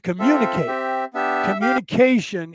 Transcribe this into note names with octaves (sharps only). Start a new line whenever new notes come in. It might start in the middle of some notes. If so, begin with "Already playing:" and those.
C4 F4 A4 E5
C4 G4
B3 D4 G4 E5
G4 F5